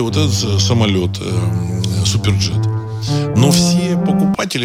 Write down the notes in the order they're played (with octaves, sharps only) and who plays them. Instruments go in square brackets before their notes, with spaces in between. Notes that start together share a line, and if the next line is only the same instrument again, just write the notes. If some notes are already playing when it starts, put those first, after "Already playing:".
[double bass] G2
G2
A2
G2
G2
A2
D3
F3
G3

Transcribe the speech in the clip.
вот этот э, самолет, э, суперджет. Но все покупатели